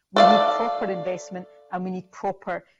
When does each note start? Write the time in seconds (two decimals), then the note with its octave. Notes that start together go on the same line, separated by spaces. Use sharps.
0.16 A4 D5 F5